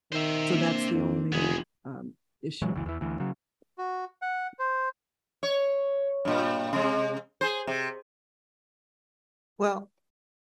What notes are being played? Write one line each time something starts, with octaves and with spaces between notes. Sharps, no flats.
D#3 C5 E5
A#3 C4 D4
F2
F1 E3 B3 D#4 F4 G#4
A#2 E3 F#3 G#3
F#1 C#2 E3
E2 E3
D2 E3
C#3 F#3
F#4
F#5
C5
C#5
G2 A#2
C3 G#3
G#4 C5
C3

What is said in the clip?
So that's the only um, issue. Well,